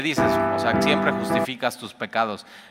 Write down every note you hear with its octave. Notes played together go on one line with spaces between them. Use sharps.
G2 E3 G3 B3 E4
G2 E3 G3 B3 E4
E3 G3 B3 E4